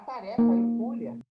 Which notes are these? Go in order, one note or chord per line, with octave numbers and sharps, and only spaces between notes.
A#3